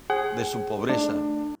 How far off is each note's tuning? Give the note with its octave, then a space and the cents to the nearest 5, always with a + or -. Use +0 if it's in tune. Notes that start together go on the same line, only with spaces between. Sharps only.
G#4 +0 C5 +45 F#5 +35
A3 +0 D4 +20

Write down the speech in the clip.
de su pobreza,